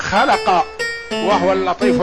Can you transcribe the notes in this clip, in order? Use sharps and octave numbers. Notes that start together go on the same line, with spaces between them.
F5
A4
A#4
A3
F#2
B3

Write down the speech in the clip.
خلق وهو اللطيف